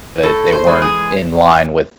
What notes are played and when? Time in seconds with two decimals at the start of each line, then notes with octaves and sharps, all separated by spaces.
0.23 A2 A4
0.52 C5
0.67 E3 G#3
0.82 G#4